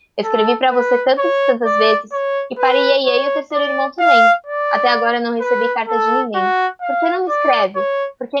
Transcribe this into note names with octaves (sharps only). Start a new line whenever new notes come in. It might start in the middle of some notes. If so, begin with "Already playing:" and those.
A4
B4
C#5
D5
C#5
B4
C#5
D5
F5
D5
B4
A4
F#4
F5
D5
C#5